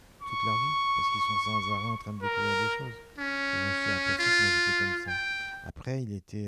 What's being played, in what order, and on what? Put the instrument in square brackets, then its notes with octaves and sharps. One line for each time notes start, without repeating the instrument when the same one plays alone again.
[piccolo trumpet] C#6
A#4
[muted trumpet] C#4
F4
G5